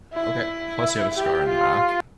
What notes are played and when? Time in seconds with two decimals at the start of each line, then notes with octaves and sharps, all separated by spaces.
0.13 E4
1.15 G4
1.49 F4